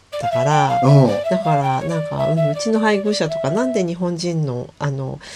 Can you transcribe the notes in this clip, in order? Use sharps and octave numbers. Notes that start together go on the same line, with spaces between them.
D5
F5
E5
G5
F5
E5
D5
E5
F5
G5
C#5
D5
E5
E5
D5
D5
D5
C#5
D5
D5
E5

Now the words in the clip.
たから。うん。だからなんか、うん、うちの配偶者とかなんで日本人のあの